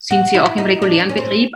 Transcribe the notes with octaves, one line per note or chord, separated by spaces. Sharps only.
F#4
E4
D#4
D4
C#4
C4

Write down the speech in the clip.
sind sie auch im regulären Betrieb,